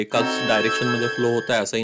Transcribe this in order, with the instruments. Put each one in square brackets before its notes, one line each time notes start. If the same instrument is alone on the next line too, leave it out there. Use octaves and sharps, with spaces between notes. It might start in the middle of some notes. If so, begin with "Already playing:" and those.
[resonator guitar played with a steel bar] C4 D#4 F#4 [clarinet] A4 [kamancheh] E6 [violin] G6 G#6